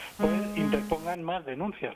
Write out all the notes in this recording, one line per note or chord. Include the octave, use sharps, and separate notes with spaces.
G#3
G#3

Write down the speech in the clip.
pues interpongan más denuncias.